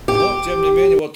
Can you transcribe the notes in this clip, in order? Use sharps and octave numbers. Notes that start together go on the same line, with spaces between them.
G4